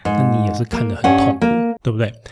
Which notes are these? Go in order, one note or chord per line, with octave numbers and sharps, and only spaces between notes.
G#2
A#3
G2 C#4 F#5
A#3